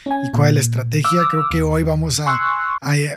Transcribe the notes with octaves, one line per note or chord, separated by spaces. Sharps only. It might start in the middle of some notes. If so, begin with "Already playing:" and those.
C#4 G#5
A#2
F5 D6 E6 F6
D#2
G#5 C6 C#6 E6 F#6